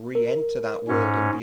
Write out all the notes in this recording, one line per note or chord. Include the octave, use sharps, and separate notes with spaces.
A#4
G#2 C#4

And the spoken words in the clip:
re-enter that world and be